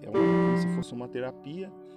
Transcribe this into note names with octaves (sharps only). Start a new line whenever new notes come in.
F3 G3 E4 G4